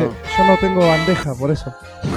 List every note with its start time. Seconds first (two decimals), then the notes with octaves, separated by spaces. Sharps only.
0.24 A4 A5
0.80 E4 E5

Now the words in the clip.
eso. Que yo no tengo bandeja, por eso.